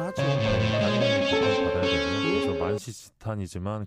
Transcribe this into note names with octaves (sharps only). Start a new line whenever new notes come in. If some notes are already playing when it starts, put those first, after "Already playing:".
Already playing: C5
C#3 C#5
A2
C5
A2
D#5
G#3
D#5
C#4 C#5
C#4
A4
C4 C5
C#4 A4
G#4
G#4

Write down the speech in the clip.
하죠. 네, 당연히 비판 받아야 되고요. 예? 그래서 만시지탄이지만